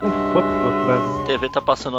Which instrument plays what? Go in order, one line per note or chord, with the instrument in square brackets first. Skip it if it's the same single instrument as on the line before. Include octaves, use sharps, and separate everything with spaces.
[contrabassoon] G2 [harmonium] G#3 C#4 F#4 [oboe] E5 [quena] C6